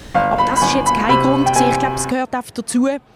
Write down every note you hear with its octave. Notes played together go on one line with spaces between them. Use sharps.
G1 F5
B5
B5
G1 G#5
B5
C3 B5
G5
C3 G#5